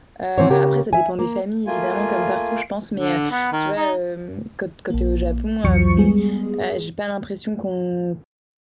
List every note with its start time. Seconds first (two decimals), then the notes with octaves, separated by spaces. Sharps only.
0.38 E3 C4 C5 C#5
0.50 C#3 G4 A#4
0.93 E5 G#5
1.19 A#3
1.67 A3 A#3 F4 G#5
2.97 D3
3.31 B3
3.52 D#3
3.77 D#4
4.90 A#1 A#3
5.64 C2 F2 E3 F#3 C#6 C#7
5.97 G3 G#3 B3 G#4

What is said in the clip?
après, ça dépend des familles, évidemment, comme partout, je pense. Mais tu vois, quand, quand tu es au Japon, euh, j'ai pas l'impression qu'on